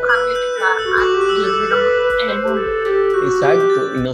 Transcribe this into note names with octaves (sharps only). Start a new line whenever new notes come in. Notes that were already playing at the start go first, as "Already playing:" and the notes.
Already playing: B4
E6
F#6
G6
A4 F#6
E6
F#4
D6
G4
F#6
E6
D6
A4 E6
B4
B4
C5
G4
A4
G4
F#4 F#6
G4 G6
A6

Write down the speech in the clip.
cambio que se va adquiriendo, digamos, en el mundo. Exacto, y no